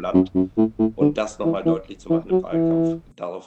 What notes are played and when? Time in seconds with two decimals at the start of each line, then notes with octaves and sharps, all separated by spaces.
0.14 F#2
0.35 F#2
0.57 A2
0.79 A2
1.01 D3
1.44 E3
1.66 E3
2.10 E3
2.31 F#3
2.53 E3